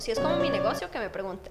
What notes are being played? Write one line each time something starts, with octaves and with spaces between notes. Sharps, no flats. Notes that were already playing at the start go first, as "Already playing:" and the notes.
C#2 B2 F#3 C#5
D5
C#5
D5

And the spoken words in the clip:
Si es como mi negocio, que me pregunte.